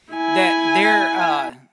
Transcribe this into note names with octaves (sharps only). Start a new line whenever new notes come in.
E4 G#5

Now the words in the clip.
that their, uh,